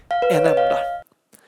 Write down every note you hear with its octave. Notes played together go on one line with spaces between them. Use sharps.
F5
B4
C#5
D#5
F5